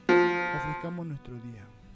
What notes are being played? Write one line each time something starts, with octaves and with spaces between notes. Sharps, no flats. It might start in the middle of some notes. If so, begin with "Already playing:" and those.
F3